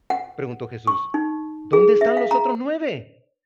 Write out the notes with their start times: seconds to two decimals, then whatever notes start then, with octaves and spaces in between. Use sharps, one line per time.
0.10 F#5
0.87 C#6
1.14 D#4
1.73 G#4
2.01 E5
2.17 F5
2.31 A#5